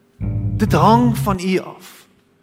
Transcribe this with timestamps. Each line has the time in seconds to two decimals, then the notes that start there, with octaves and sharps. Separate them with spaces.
0.21 A1 G2
0.67 C2 C#3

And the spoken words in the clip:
Dit hang van U af.